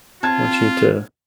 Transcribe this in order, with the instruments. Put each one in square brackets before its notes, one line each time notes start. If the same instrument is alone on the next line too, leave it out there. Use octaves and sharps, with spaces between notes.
[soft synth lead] C4 [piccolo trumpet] F4 [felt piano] A5 G#6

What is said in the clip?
I want you to